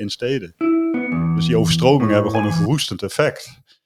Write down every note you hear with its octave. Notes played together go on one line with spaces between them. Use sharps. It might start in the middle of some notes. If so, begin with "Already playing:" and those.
E4
B3
E2
A2
G#5
E3